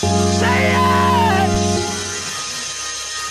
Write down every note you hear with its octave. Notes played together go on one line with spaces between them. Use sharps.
F#2 G#3 F4 G#4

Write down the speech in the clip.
Say it!